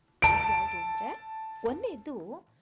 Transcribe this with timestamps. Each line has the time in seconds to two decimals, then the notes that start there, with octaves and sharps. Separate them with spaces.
0.22 A5 D7